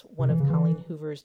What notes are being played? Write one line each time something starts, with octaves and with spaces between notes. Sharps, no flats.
C3
E3
C#3
E3